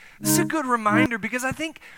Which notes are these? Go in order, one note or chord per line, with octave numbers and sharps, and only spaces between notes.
C#3 G#3 D#4
B2 G#3 D#4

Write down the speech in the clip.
this is a good reminder because I think